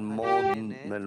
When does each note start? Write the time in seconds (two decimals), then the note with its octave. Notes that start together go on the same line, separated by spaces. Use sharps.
0.24 G4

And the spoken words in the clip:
mod, nel